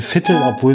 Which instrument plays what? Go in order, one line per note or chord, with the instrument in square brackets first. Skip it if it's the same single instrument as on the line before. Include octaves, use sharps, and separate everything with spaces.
[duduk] B3 [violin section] G#5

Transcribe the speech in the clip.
Viertel, obwohl